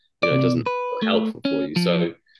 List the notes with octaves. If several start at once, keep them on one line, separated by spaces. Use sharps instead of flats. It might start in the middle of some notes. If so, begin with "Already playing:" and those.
D5
B4
A3
C#4
F3